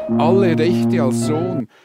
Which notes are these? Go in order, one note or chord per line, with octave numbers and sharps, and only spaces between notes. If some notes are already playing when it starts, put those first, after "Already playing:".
Already playing: D#5
A#2
A#2
C3 E5